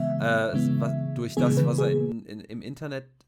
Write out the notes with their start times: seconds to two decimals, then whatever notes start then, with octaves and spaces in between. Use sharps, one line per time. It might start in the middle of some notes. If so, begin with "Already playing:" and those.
Already playing: C#3 E3 G#3 B3 E5
0.53 C#3 E3 G#3 B3
1.37 C#3 E3 G#3 B3 G#4
1.57 B4
1.78 G#4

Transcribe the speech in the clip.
Äh, was, durch das, mhm. was er in, in, im Internet